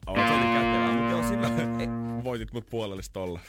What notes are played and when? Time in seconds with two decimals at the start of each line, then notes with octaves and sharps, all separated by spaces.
0.17 A#2 F4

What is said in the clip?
Okei. Se oli kätevää. Mut joo, sillä... ei, Voitit mut puolellista tolla.